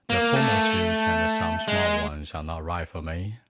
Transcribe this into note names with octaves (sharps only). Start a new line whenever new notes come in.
A#3
A3
G#3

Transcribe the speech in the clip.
The formal suit and some small ones are not right for me.